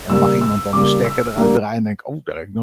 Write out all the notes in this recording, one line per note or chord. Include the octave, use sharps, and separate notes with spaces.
C#3 G3 A#3 E6
E6
C#3 G3 A#3 D6
E6
D3 G3 A#3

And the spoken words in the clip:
En mag iemand dan de stekker eruit draaien en denk, oh, daar heb ik nog